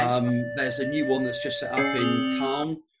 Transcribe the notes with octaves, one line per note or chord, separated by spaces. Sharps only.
D5
C#3 G#4 E6 G6 C7 C#7
C4 D#6 F#7 G7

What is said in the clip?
Um, there's a new one that's just set up in Calne